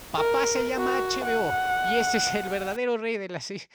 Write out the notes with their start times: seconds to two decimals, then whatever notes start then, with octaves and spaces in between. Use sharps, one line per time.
0.18 A#4
0.78 F#4
1.24 F#5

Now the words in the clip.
Papá se llama HBO y ese es el verdadero rey de las,